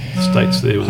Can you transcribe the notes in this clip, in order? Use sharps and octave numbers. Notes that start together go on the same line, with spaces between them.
F#3